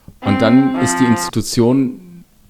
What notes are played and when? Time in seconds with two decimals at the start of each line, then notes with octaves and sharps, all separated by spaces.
0.23 C4
0.75 F3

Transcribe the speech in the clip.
Und dann ist die Institution